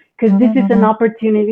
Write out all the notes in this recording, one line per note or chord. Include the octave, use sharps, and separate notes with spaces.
G3
A3
G3
G3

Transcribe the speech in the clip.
because this is an opportunity.